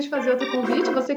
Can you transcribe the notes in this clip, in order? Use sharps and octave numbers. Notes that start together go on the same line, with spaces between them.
C5 D5
G4 A#5 D6 A#6
A#3 E4 F#4 C5